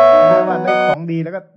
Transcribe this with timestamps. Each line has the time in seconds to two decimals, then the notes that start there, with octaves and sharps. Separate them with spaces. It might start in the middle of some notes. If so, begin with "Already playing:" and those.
Already playing: B3 C#5 E5
0.11 D#4
0.29 F#3
0.48 B3
0.66 F#3 D#5 F#5